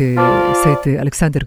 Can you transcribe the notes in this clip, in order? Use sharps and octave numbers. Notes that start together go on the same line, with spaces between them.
F4 C5 D5 A5 F6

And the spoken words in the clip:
آه، سيد ألكسندر